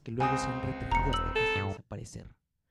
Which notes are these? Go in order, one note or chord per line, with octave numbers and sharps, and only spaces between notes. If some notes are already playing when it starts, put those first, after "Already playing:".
C#2 C4 G#5 D#6
E1 A#5 C#7
E6 F#7
A4
G2